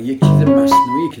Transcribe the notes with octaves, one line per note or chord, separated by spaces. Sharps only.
G1
C#4
B5